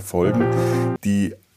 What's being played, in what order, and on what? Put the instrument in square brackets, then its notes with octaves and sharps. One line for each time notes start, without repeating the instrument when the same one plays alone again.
[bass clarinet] C3 [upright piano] F3
[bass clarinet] A#2
[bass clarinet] A2 [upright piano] G4
[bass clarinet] A#2
[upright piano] F3
C4